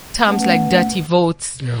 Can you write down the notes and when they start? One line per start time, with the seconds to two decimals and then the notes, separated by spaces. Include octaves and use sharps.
0.25 A3 B3 C#4 B4 F#5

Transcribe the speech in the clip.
terms like dirty votes,